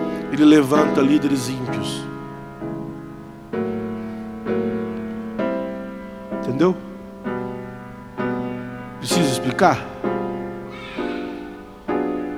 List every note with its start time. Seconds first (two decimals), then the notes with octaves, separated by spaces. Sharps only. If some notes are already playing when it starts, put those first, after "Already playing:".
Already playing: D#3 G3 B3 E4 G#4
0.75 D#3 G3 B3 E4 G#4
1.67 C#3 E3 G#3
2.60 C#3 E3 G#3
3.53 A2 F#3 A#3
4.46 A2 F#3 A#3
5.39 G3 C4 E4
6.31 G3 C4 E4
7.24 B2 G3 B3
8.18 B2 G3 B3
9.10 B2 G3 C4 F4 G#4
10.03 B2 G3 C4 F4 G#4
10.96 F#3 B3 D4 F4 G#4
11.88 F#3 B3 D4 F4 G#4